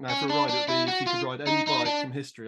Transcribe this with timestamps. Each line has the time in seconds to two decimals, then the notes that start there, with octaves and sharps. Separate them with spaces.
0.09 C#4
0.29 D4
0.49 D4
0.68 E4
0.88 F#4
1.07 F4
1.47 D#4
1.67 D#4
1.86 D4